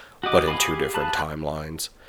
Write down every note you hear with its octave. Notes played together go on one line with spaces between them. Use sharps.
F#4 G4 D#5 D6
G4 G#4 F5 G#5 B5
A5 B5 F#6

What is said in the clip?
but in two different timelines